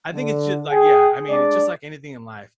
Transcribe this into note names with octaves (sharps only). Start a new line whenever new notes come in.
D3
G#4 G5
G#3 D4 D5